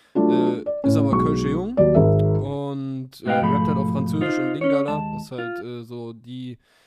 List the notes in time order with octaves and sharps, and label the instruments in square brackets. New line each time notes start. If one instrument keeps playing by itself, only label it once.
[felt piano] F#3 A3 D4 F4
D5
A2 C#4
B1 G#3 C#6
D#2 F#3 D5
G#1 G#4 A#4 E5
[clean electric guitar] A2 G#3 B4 D#5 F5 G5
B1 G#2 F3 A3 B5
D#4 F4 C5
C#4 C#5
D#2 G#3 A5
F4